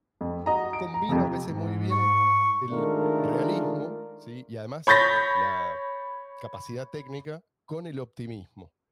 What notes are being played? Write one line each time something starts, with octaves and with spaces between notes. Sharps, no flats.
F2
F#4 D#5 A#5
D7
A#5
F2 C3 F3
G#2
C#6
D#3 G#3 A3 D4 F4 A#4
C#5 B5 G6 A6 A#6